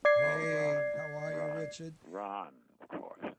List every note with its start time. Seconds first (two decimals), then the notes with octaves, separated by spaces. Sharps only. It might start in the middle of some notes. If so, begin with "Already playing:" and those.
0.05 D5 G#6 C7